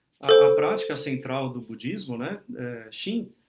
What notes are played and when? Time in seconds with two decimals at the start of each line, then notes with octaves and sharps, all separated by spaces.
0.29 A4 C5